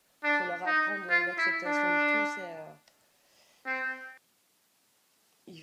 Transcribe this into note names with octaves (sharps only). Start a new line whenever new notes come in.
D4
D#4
F4
E4
D4
C4